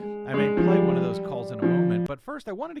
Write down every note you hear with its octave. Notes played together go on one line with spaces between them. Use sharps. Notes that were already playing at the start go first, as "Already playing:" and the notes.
Already playing: G#3
G#3
F3
G3
F3